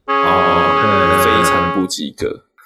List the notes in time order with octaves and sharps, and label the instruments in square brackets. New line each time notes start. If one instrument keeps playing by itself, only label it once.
[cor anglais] C#4 [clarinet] G#4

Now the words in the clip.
哦、嗯，非常不及格。